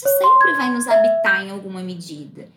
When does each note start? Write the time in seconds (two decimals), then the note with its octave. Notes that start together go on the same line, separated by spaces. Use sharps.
0.05 C#5
0.24 C6
0.41 G#6
0.91 E5
1.26 G6